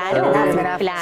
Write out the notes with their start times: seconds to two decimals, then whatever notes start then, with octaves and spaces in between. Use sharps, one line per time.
0.12 C3
0.22 C#3
0.34 D3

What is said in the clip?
Claro, de Ben Affleck, claro.